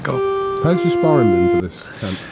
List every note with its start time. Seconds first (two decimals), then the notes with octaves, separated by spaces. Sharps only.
0.12 G4
0.71 F4